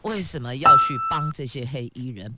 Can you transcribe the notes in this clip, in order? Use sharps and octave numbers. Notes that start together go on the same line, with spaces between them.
E6